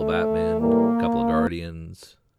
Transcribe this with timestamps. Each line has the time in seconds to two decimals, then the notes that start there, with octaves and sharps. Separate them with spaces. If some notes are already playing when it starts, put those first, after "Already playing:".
Already playing: A3
0.59 A2 E3 G3 A#3